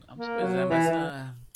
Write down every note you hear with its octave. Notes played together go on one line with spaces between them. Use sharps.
A#3
F#3
E3
E3